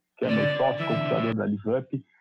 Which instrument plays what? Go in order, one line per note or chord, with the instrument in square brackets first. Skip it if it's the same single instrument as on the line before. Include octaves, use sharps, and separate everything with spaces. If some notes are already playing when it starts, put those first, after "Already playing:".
[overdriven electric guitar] C3
[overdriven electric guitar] D3 [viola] D5
[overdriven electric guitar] E3 [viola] E5
[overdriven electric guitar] D3
C3
A2